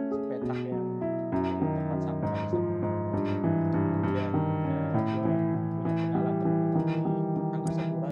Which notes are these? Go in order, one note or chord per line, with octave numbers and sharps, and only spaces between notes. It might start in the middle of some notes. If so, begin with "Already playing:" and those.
Already playing: A3 C#4
G#4
B2
F#3
E4
F#2
D#3
F#2
G#2
F3
G#2
G2
E3
G2
G2
D#3
C#4
A2
E3
A2
E3
G3
E3
D#3
G3
D#3
E3